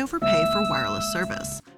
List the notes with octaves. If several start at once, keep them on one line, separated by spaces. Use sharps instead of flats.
C#2 G#3 A#3 E5 E6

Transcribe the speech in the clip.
overpay for wireless service?